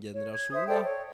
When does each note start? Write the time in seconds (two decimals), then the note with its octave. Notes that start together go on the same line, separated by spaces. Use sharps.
0.15 C#5
0.33 G#6
0.51 C5 E5 D#6
0.67 A4 C5 D5 G5
0.82 C#5